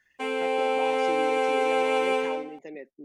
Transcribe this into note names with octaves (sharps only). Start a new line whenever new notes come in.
C4 A4